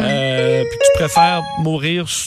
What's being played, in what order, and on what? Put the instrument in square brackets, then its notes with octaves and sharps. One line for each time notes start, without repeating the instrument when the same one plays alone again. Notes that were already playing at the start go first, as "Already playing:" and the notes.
[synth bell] B6
A#4
C#5
G#5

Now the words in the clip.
euh, puis que tu préfères mourir